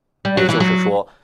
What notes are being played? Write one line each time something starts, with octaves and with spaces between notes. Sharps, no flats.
G3
F#3
E3
F#3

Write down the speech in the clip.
也就是说，